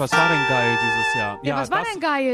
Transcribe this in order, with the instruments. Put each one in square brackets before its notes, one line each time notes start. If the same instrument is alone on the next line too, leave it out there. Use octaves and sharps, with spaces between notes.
[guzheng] G4 A#4 [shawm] A5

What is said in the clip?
Was war denn geil dieses Jahr? Ja, was war das, denn geil?